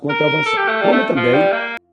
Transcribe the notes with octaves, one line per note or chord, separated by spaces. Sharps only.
A#4
A4
G4
A3
G3
A3
F3
G3
A#3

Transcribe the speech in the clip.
quanto avançado. Como também